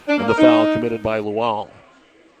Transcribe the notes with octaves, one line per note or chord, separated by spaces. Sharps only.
D4
A#3
A#4
D#4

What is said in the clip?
and the foul committed by Luwal.